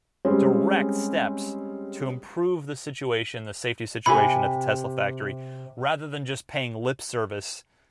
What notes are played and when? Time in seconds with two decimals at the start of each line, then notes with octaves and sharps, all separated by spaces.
0.25 G3 G#3 C4 C#4
4.06 C3 G4 G#5 B5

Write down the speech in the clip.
direct steps to improve the situation, the safety situation at the Tesla factory, rather than just paying lip service